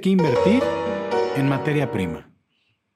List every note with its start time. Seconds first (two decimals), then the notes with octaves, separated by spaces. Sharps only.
0.19 A#4
0.27 B4
0.35 F#2 A#4 C#5
0.61 E3 B4 D5
0.86 G3
1.11 F#4 A#4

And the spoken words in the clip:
que invertir en materia prima,